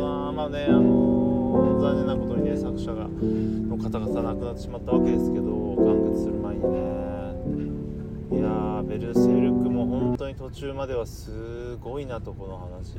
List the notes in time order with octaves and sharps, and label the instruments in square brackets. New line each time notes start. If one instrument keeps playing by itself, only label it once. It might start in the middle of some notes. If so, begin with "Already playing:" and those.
Already playing: [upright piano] F#3 C4 F#4 B4
B2 G3 B3 E4
A2 F#3 C4
E3 G3 D4 A4
A2 F#3 A3 E4 A4
G3 D4 F#4 C5
F#3 B3 E4 B4
F#3 A3 C4 E4 A4
F#3 C4 F#4 C5
D3 F#3 A3
D3 F#3 A3 C4
B2 G3 B3 F#4 B4
B2